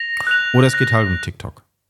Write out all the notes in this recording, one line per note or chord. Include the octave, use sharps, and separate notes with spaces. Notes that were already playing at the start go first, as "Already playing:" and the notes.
Already playing: A#6 F7
F#6 A#6 F7
F#6 A#6 F7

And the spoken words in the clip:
Oder es geht halt um TikTok.